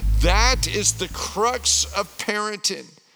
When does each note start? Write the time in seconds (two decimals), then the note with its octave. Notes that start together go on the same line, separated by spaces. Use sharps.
0.02 G#1
0.54 A1
1.11 D2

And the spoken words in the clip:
that is the crux of parenting.